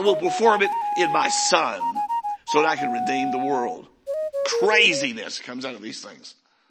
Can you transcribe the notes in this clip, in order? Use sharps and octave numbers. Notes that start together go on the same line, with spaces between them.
D#5
F#5
G#5
G#5
A#5
G#5
A#5
G#5
A#5
G#5
A#5
G#5
F#5
C#5
D#5
C#5
A#4
A#4
C#5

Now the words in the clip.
will perform it in my son so that I can redeem the world. Craziness comes out of these things.